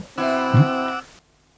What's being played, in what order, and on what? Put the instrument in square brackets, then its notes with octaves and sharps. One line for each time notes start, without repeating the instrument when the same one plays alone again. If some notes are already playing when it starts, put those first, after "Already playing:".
[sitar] B2 E4 [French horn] C4 [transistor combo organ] F#5 D6 E6